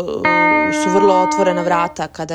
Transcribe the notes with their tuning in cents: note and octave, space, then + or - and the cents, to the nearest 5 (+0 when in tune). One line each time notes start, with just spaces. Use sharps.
D#4 -35